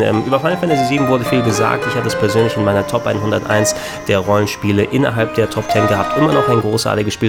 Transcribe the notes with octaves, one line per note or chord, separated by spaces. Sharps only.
D3 G5
D3 G5
F3 G5
C4 F5
D3
D#5
D3
F3 D5
C4
G4
G#4
D3
D3 B4
F3
C5
C4
C5
D3 D5
D3
G3
C4
D3
D3
G3 D#5
C4
D3
D3
G3
C4
B2
B2
B3
D#4
B2
B2
F5
B3 D#5
D#4
D#5
B2
B2 G#4